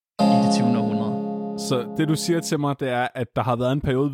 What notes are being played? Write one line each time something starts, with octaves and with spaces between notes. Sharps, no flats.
C#3 F3 G#3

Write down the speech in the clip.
i det 20. århundrede. Så det, du siger til mig, det er, at der har været en periode i